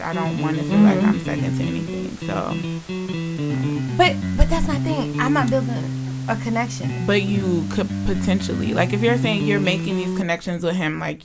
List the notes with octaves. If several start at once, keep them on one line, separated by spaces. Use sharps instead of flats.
F#3
E3
D3
D3
E3
D3
F#3
E3
D3
C3
E3
F#3
E3
E3
E3
F#3
F#3
E3
D3
C3
D3
C3
B2
G2
F#2
E2
F#2
C3
D3
D3
C3
C3
B2
A2
G2
G2
F#2
F#2
G2
A2
B2
B2
C3
E3
D3
E3
F#3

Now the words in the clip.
I don't want to feel like mm-hmm. I'm second to anything. So I don't know. But but that's my thing. I'm not building a connection. But you could potentially like if you're saying you're making these connections with him, like